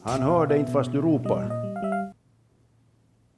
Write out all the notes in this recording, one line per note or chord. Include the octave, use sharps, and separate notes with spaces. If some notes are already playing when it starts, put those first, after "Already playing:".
B2
E5
B2 F5
B3 E5
B2
B2
B2
G3 D#5
A#2
D#5
G3
F5
G3 E5
F5